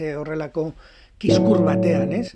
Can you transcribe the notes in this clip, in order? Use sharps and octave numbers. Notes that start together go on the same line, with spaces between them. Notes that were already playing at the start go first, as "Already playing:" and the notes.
A2 F#3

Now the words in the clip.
E, horrelako kiskur batean, ez?